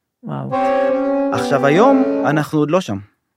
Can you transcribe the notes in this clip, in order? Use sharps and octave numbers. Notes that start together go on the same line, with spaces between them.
C4 C#4 G4 C5 C#5
C#4
B3 G4
G#3 A3 C#4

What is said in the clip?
וואו. עכשיו היום אנחנו עוד לא שם.